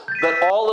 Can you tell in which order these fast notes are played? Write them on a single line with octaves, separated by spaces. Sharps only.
G6 A6 D#7 B6 E6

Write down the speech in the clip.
that all